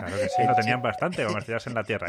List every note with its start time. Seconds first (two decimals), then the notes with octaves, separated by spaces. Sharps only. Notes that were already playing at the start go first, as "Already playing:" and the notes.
0.16 C5
0.24 C#5
0.33 F#5